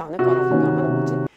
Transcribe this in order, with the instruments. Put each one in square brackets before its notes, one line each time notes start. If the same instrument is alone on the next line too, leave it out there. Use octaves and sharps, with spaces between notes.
[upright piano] C3 F#4
D#3 A#3 C#4
C3